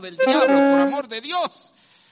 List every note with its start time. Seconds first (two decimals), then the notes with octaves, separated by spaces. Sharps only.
0.19 C5
0.26 C4
0.33 D#4
0.40 C5
0.48 C#4